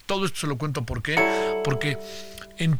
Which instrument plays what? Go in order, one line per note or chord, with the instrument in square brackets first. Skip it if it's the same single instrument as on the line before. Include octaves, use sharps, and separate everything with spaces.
[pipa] F#3 E4 [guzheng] G3 A4 [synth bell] C#7